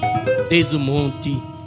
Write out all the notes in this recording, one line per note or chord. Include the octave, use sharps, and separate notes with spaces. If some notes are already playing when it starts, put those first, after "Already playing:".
F#5
E4
C5
B4